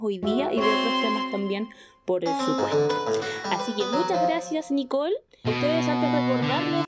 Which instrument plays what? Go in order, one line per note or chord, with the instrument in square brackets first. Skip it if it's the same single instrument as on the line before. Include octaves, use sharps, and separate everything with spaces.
[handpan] G#3 F#4 E5
[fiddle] C4 C6 [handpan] C#5
[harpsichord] C#4
C4
G#2
D3
B4
A2
F#4
G3
B4
B3
F#3
F3
[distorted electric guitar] B2
D3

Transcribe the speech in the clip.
hoy día y de otros temas también, por supuesto. Así que muchas gracias, Nicole. A ustedes antes recordarles